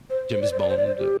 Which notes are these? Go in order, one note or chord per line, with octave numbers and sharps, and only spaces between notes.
C5
C5
D5
C5
D5
C5
D5
C5
G4